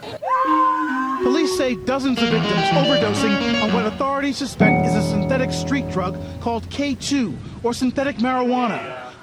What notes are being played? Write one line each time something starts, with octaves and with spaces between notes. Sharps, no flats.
C5
D#4
C4
F#4
A#3
E2
G#3
G4
E3
D5
G#2
C#4
A#3
C#5
F#2
E1 F2 F#5 C#7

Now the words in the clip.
Police say dozens of victims overdosing on what authorities suspect is a synthetic street drug called K2 or synthetic marijuana.